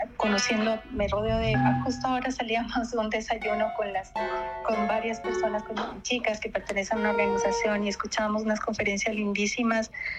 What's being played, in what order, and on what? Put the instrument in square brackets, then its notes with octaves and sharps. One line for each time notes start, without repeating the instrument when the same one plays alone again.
[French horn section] B3
[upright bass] A#2 F3
A#2
F2 C3
[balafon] B3
[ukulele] F5 F#5
F#4 C5 E5 A5
A4 C#5 F5
F#4 A4
[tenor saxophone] A#4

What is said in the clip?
conociendo, me rodeo de, justo ahora salíamos de un desayuno con las con varias personas, con chicas que pertenecen a una organización y escuchamos unas conferencias lindísimas